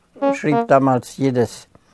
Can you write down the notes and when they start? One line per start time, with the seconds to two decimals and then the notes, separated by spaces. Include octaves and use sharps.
0.22 C#4
0.52 A#3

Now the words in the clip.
schrieb damals jedes